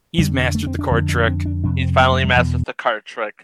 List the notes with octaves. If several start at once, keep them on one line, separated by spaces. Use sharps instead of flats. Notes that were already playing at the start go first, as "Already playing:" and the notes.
F2 D3 G3
A3
C4
D4
F2 D3 C4
D4
C4
D4
F2 C3 D4
C4
B3
A3
G3
E2 B2 F3